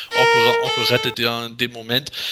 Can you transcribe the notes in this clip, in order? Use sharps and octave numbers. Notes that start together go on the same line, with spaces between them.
A#4
A4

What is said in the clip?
Orko, rettet ja in dem Moment.